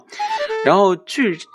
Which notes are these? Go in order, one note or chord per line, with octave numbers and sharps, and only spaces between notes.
G#5
A5
D5
A4